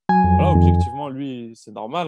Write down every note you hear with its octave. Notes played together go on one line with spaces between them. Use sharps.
F#3 G#5
F2
D#3
F2